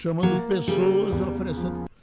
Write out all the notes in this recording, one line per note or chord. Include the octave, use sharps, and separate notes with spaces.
F#3 A#3
C#3 G3
E2
F3